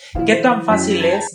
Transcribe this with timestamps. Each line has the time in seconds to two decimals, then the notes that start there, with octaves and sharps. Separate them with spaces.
0.15 A#1 D#3 F3 E4 F5
0.28 C5 D#7
0.69 F#2 G5 B6
0.99 A5 G#6 A6
1.13 G5 A#5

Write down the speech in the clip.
¿Qué tan fácil es?